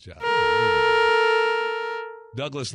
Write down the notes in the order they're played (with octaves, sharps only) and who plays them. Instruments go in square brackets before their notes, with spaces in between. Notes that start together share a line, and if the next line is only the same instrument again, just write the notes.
[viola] A4 A#4